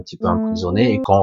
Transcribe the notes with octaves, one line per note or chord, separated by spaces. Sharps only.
A3
C4